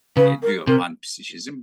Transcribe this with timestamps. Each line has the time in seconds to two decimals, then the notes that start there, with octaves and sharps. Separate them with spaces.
0.16 C#3 B4
0.42 A#4
0.67 C3 A#4